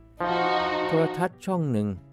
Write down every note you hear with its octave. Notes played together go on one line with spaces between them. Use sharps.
F3 D#4 F#4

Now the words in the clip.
โทรทัศน์ช่องหนึ่ง